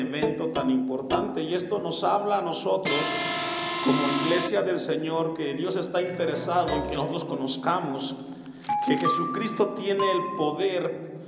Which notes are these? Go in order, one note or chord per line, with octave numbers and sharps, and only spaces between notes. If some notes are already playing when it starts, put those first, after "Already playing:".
A3
E4
E4 F4
E4 F4
B2 E3 F3 C#7
C2 D4 F#4 A#4 C#5 E5
G#5
D6
C6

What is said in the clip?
evento tan importante y esto nos habla a nosotros como iglesia del Señor que Dios está interesado en que nosotros conozcamos que Jesucristo tiene el poder